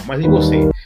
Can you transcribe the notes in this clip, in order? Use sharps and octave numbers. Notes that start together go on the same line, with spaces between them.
D#2 D#3 G3 B4
A#4